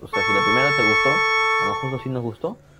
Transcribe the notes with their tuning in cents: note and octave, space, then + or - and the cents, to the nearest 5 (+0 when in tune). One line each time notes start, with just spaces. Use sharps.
A4 +10 C#6 +0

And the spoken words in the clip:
O sea, si la primera te gustó, a lo mejor sí nos gustó,